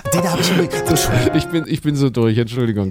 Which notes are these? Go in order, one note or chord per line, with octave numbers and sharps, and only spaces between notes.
C#5
F3 C5
C3
C3
F3 G#4
F4
C#3 F#4
C#3 D#4
F3 F4